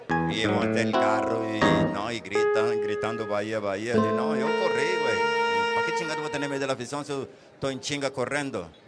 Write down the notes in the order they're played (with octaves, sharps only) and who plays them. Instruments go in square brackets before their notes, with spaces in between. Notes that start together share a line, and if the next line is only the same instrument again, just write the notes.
[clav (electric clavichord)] E2 G#5
G#2 F#3
A2
C4 E4 F#4
G#1 E2 G2 D#4 C#5 A#5
[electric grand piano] G#4
[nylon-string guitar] A3 C5
[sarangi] A#4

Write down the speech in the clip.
me levou até o carro e, não, e gritam, gritando Bahia, Bahia. Eu disse, não, eu corri, güey. Para que chingada eu vou ter medo da afição se eu estou em chinga correndo?